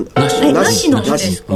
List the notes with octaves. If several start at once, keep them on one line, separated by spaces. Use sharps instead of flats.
C4 A4 A#4 F#5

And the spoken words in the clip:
なし。なしのですか？